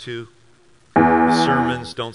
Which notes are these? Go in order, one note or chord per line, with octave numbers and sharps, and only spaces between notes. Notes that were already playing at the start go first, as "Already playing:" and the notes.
E2